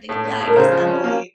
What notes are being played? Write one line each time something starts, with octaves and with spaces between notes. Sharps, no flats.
A2
A2
A2
A#4
C#3 C5
F3
C#4
A#3